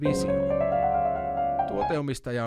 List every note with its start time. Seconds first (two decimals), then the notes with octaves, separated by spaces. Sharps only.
0.05 C#2 C#3 F#3 C5
0.28 C#5
0.50 D5
0.61 E5
0.72 F5
0.82 F#5
0.94 F5
1.05 E5
1.16 F5
1.37 F5
1.59 G5
1.81 G#5